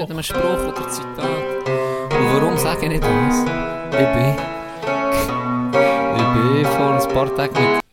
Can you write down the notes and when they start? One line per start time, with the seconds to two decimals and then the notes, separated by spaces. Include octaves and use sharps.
0.30 G3 C4
0.76 B2
1.21 G3 C4
1.66 C3
2.11 D#3 G#3 B3
2.56 C3
3.02 D#3 G#3 B3
3.46 E3
3.92 A3 C#4
4.38 E3
4.83 A3 C#4
5.28 B2
5.73 G3 A#3 C#4
6.19 B2
6.64 G3 A#3 C#4
7.09 C3
7.55 E3 G#3 B3